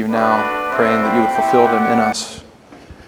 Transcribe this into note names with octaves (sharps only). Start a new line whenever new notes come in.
A3 D4 F#4 B4 D5
A3 C4 F#4 C5 E5
G5 B5
C4 E4 G4 E5 G5
D5 F#5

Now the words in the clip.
you now, praying that you would fulfill them in us